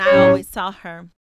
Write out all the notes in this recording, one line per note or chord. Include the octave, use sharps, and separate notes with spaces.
A2 F#3 C#4 G4 C#5